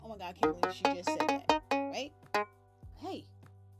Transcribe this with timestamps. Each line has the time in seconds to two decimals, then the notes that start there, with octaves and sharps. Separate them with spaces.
0.43 D#3
0.63 F#3
0.85 C#4
1.07 D#4
1.20 D#4
1.29 C#4
1.49 D#4
1.71 C#4
2.34 G#3